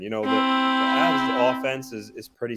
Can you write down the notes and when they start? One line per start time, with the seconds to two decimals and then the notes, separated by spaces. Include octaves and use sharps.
0.25 C4 E4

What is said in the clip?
You know, the the Avs offense is is pretty